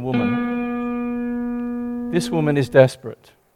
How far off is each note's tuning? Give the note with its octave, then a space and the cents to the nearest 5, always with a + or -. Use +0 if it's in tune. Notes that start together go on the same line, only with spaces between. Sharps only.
B3 -40